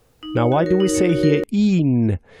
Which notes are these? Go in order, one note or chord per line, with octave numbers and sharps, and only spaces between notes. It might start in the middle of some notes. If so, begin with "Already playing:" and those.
D#4
C#5
F#4
A#4
D#4
C#5
F#4
A#4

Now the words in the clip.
Now, why do we say here ihn?